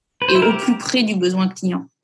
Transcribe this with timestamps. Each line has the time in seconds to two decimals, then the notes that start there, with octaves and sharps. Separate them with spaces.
0.22 B4
0.28 C5
0.35 E4
0.42 A#4
0.49 G4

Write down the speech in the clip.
et au plus près du besoin client.